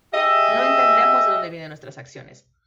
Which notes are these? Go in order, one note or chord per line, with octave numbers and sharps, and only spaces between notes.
G4 G#4 D#5 E5